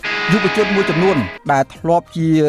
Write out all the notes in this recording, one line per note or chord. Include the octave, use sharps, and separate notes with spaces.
G#3 E4